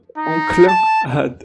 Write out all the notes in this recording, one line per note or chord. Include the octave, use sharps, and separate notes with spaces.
D#4
A5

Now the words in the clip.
enclins à,